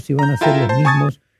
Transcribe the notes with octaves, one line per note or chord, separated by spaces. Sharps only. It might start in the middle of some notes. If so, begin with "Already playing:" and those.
A#5 G6
E4 F4 A4 E5 G5 A#5
C5 A5
G#5 A5 C#6 D#6 G#6 A6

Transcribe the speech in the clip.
Si van a ser los mismos